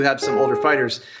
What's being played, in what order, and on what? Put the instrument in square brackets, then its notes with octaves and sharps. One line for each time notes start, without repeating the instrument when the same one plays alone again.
[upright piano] G#4